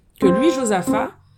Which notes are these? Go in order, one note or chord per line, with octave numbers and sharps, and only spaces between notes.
C4
C4